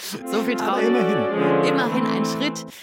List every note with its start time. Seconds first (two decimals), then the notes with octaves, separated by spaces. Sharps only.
0.21 A3 C4 F4
0.77 C#4 F#4 A4 D5
1.33 D3 F3 G#3 C#4
1.89 E3 A3 C4